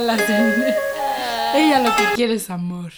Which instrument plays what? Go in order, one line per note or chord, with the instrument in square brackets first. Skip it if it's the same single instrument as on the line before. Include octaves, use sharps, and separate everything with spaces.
[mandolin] G#4 [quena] D#5
[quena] C#5
D#5
D#5
C#5
G#5
G#5
[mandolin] A4
G#4